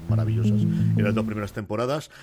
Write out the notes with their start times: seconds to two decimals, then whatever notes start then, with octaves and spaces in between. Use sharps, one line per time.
0.09 A2
0.27 A2
0.44 G#3
0.61 E3
0.79 A2
0.97 A3